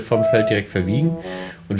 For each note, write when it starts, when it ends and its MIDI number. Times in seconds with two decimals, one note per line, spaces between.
0.12 0.50 76
0.73 1.20 52
1.22 1.47 42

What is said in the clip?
vom Feld direkt verwiegen. Und